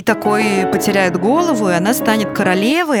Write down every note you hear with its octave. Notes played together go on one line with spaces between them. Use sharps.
G#3 E4 E5
C#3 F#4 F#5
C#2 A4 A5
C#4 F#4 F#5
G#3 E4 E5
C#3
C#2
C#4
G#3 D#4 D#5
C#3
C#2
C#4
G#3 C#4 C#5
C#3
C#4 C#5
C#2
D#4 D#5
C#4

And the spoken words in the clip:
такой потеряет голову, и она станет королевой,